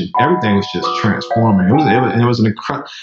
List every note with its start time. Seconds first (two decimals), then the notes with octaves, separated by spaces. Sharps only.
0.14 D#5 F#5 A5 B5
0.82 F4 B4 D6 D#6
1.31 C#5 D5 F5
1.72 C#4 A#4 G5 G#5 E6